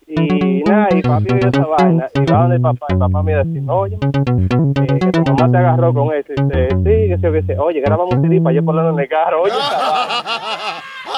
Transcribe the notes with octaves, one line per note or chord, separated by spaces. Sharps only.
E3
F#3
F#3
G#3
F#3
B2
G#2
B2
B2
C#3
F#3
E3
C#3
E3
G#2
B2
F#2
E3
C#3
B2
G#2
F#2
C#3
C#3
B2
F#2
B2
E3
C#3
C#3
C#3
F#3
E3
C#3
B2
C#3
E2
F#2
E2
F#2
G#2
B2
C#3
E3